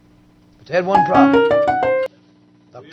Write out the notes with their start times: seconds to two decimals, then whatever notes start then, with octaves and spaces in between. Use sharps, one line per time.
0.95 G#5
1.15 C#4
1.33 A#4
1.51 D5
1.68 F#5
1.83 C5